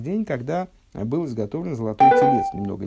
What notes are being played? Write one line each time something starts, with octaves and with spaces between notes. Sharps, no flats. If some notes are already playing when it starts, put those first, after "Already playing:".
G5
B4
G5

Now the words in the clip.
день, когда был изготовлен золотой телец, ни много